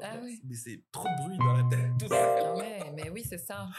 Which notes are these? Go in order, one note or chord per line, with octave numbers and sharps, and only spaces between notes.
F#5
B2 C6
G4 A#4 C5 D5 E5 F5